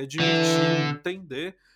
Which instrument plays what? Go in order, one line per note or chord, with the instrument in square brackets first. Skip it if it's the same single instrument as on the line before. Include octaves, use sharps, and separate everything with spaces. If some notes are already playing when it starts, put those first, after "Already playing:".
[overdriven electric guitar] D3 [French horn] E3